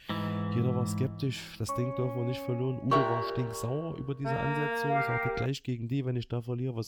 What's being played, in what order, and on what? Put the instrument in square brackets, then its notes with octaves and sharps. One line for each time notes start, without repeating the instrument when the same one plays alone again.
[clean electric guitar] G#2 E3
[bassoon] C#4 [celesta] C#6
[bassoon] A#2 [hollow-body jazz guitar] G4 A#4 E5 [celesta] C#6
[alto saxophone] A#3
[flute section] G4 A#4 F5